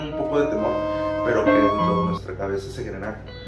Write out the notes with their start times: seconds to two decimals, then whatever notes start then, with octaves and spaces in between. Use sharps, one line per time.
0.12 D#4
0.59 C5
1.46 D4 C5 E5 C#6
1.79 F2 B5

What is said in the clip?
un poco de temor, pero que dentro de nuestra cabeza se generan